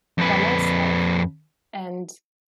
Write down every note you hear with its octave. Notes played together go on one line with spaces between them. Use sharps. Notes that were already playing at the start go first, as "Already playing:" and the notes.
F2 B4